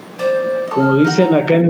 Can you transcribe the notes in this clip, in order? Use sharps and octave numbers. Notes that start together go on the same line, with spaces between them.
C5 D5
A4 D#5
F6
D#4 F#4
A#5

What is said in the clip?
como dicen acá en